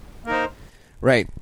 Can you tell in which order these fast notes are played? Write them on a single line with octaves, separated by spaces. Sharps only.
A#3 A#4 D#4 C5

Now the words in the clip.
Right.